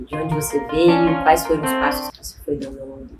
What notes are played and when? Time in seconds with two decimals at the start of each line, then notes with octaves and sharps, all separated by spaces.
0.13 F4
0.32 A#4
0.50 A#3
0.69 F4
0.88 C#4 D4
1.07 F4
1.26 F4
1.45 A#3
1.63 A3 C4
1.83 D4